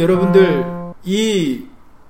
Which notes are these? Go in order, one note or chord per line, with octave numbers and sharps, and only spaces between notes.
F3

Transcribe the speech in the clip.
여러분들 이